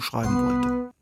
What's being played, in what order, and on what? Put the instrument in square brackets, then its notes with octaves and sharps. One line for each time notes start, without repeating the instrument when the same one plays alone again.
[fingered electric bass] C2 [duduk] B3 [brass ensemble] B4 [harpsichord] F#5 C6